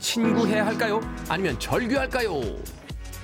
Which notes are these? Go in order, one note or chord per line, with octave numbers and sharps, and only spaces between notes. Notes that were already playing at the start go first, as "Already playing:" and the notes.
G#2 E3 B3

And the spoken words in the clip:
친구해야 할까요? 아니면 절규할까요?